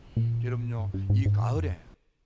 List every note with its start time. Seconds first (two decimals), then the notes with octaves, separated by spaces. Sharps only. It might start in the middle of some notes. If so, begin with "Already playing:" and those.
0.17 A#2
0.79 G2
0.94 G2
1.10 G#2
1.26 G#2
1.41 A#2
1.56 F2